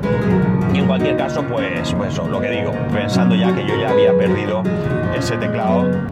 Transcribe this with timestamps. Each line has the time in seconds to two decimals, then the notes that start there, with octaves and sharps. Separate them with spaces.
0.03 G#3 B4
0.12 A#4
0.21 F#2 G#4
0.30 F#4 A#4
0.42 F3
0.61 F#2
0.69 G#4
0.80 G#3 F#4 A#4
0.99 D#2 D#4 F#4
1.18 C#3 C#4 F4
1.38 D#2 C#4 F4
1.57 F3 A#3 C#4
1.76 D#2
1.96 C#3
2.15 G#3
2.25 A#3
2.34 G#3 B3
2.53 G#2
2.72 D#3 A#3
2.91 G#2
3.11 F#3 A#3 C#4
3.31 F2
3.44 F#4
3.49 C#3 C#4 F4
3.68 F2 F#4 A#4
3.87 G#3 G#4 B4
4.07 F#2
4.21 G#4
4.26 F3 F#4 A#4
4.46 F#2
4.64 G#3 F4 G#4
4.84 A#2
4.90 D#4 F#4
5.03 F3
5.16 C#4 F4
5.22 A#2
5.42 G#3
5.61 F#2
5.67 B3
5.79 C#3
5.93 A#3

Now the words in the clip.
Y en cualquier caso, pues, pues, eso, lo que digo, pensando ya que yo ya había perdido ese teclado